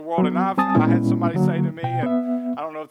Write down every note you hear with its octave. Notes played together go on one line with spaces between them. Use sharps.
F#3 B3
G3 C4 G#5 A5 D#6 A6
A#2 G#3 B3 C#4 E4
D3 F#3 A#3
B2 G5
B3 E5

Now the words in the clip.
world. And I've I had somebody say to me, and I don't know if